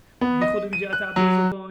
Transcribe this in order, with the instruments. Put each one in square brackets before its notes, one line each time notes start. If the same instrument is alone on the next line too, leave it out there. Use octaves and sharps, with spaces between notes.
[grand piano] B3
D#5
D#7
F#6
F#3